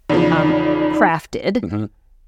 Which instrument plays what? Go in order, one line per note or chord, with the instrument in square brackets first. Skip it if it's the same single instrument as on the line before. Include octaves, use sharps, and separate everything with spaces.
[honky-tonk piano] E2 C#3 F3 [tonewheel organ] D#4 D5 B5